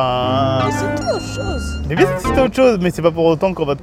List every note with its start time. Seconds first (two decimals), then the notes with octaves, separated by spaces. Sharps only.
0.23 G#2 C3
0.59 D4
1.01 F6
1.47 D2
1.97 C#3 F#3
2.24 E1 D#2 D3 E3 A#3 C4